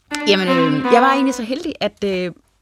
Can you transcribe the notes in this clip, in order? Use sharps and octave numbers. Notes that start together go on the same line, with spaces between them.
D4
C4
B3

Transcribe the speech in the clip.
Jamen, øh, jeg var egentlig så heldig, at øh,